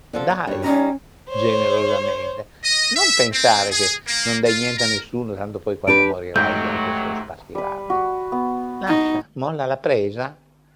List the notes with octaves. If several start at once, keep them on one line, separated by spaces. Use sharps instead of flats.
D3 F3 A4
B3
G2 C#5
G3 C#4 D#4 A#5
C5 C#5
D#5
E5
C4
G#4
A#3
F4
A#4
D4 G4 B4 D7
A1 G#2 F#3 A3 G4 D#5 G5 G6
G3 B4
F#4
B3
D#4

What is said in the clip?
dai generosamente. Non pensare che non dai niente a nessuno, tanto poi quando morirai gli altri se lo spartiranno. Lascia, molla la presa,